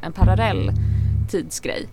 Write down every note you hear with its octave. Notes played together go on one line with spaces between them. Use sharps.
D2 G#2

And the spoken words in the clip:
en parallell tidsgrej.